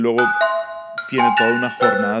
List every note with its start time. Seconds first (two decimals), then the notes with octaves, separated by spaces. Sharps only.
0.18 G#5 D#6 F#6
0.41 E5 C6
0.98 F6
1.18 G5 G#5 C6
1.37 F#6 A6 A#6 E7 F7
1.80 B4 C5 G5 E6 F#6 A6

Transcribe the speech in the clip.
luego tiene toda una jornada